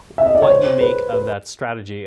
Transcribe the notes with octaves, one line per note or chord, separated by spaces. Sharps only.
E5
D#5
D5
C#5
C5
B4
B4